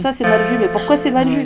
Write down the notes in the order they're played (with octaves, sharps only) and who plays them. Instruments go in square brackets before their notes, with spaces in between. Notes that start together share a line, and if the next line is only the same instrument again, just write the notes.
[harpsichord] F3 A3 [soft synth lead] A4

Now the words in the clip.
ça, c'est mal vu. Mais pourquoi c'est mal Ouais.